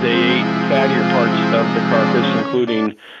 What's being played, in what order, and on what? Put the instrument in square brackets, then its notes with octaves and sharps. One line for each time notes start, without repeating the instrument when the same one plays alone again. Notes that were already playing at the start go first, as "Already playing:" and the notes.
Already playing: [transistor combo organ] C3 F3 G#3
C4
D#4
E4
G#4
F4
E4
D#4
D4
C#4
D4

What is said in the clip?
They ate fattier parts of the carcass, including